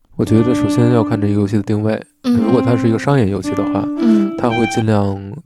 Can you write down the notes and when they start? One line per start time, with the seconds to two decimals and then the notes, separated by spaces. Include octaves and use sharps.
0.27 D4
2.38 C4
3.44 D4
3.97 E4
4.50 G5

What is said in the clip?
我觉得首先要看这个游戏的定位。嗯，如果它是一个商业游戏的话，嗯，他会尽量